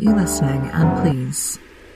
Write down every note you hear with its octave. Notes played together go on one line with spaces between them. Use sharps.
D2 D3 G3
F#1 F#2 C#3 F#3 B3